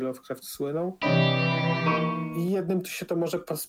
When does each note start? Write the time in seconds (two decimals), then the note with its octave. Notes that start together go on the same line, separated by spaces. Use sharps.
1.02 C3 E3 D4 G4 C#5 D#5 B5
1.86 A#3 D#4 A#4 C#6 D#7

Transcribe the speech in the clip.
Lovecraft słynął. I jednym się to może